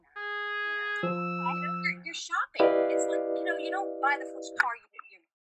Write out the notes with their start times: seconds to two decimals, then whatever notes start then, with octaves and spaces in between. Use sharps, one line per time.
0.16 G#4
1.03 F3 E6
2.59 E4 G4 B4 D5 D#5 F5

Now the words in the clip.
Yeah. Yeah. Okay. You know, you're, you're shopping. It's like you know, you don't buy the first car you you